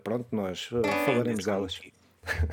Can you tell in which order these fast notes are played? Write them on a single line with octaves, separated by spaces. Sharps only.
D4 C#4 B3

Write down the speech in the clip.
pronto, nós falaremos delas.